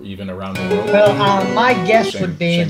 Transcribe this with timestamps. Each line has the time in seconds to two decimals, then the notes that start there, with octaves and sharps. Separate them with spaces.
0.55 F#3
0.71 G#4
0.87 D4
1.06 C#3
1.27 F#4
1.40 B3
1.70 F#4
1.94 G4